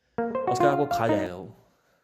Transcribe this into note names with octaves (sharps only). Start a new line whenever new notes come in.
A#3
C5
F#4
F4
F5
F5
D#4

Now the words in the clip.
उसके आपको खा जाएगा वो।